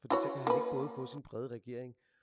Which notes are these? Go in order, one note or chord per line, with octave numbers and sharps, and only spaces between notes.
E4 F#4 C#5
A#3 B4